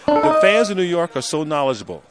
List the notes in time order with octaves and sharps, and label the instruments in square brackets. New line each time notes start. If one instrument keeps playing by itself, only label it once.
[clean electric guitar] D4
A4
D#4
D#5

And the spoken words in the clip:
the fans in New York are so knowledgeable.